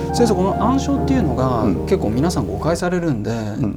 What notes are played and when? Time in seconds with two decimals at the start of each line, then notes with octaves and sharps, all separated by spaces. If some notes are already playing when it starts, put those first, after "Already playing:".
Already playing: D#2 C#3 F3 A#4
0.09 G5
0.16 D#2 C#3 F3 G#5
0.51 F5
0.56 D#2 C#3 F3 G5
0.96 D#2 C#3 F3 G#4
1.35 D#2 D#3 G3 G#4
1.75 D#2 D#3 G3 A#4
2.14 D#2 D#3 G3 G#4
2.54 D#3 G3